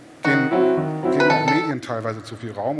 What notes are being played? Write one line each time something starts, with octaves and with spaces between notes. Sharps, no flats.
D#3 F#4
F#3 C4 E4
D#3
F#3 C4 E4
B4
D#3 A4
A4